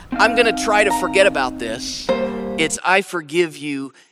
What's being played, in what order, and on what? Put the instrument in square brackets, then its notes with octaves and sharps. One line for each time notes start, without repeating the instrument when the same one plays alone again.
[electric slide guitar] C4 D#4 F5
[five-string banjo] A#5
[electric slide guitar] G3 A#3 [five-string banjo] C5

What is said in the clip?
I'm going to try to forget about this. It's, I forgive you